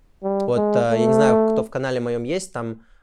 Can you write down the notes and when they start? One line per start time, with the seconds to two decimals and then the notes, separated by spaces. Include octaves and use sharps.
0.23 G3
0.56 G#3
0.91 A3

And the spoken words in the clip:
Вот э, я не знаю, кто в канале моем есть, там